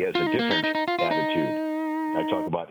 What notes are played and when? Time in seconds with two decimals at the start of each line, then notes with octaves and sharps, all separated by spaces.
0.15 F4
0.27 D#4
0.39 A#3
0.51 D#4
0.64 D#4
0.75 D#4
0.88 F4
0.99 F4
1.11 D#4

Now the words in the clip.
has a different attitude. I talk about